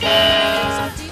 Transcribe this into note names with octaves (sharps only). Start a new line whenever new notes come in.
G#3 C#4 A#4 E5